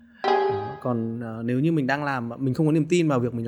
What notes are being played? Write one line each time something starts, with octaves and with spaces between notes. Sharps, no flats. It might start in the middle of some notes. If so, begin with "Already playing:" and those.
G4 G#4